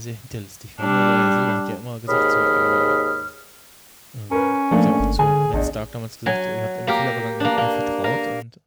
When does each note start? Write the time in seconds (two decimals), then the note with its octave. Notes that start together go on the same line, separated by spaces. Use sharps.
0.82 G3 D4
2.08 D#2 G#2 C#5 B5 D#6 F6
4.31 C#4 A#4 B4
4.71 F3 A3 A#3 D4
5.00 G1
5.19 D3 G#4 G#5
5.53 A1 E2 D4 D#5
6.26 F#3 G#5
6.87 A#3 G4 A#4
7.40 A#3 D4
7.58 A#3
8.04 A#3 A#4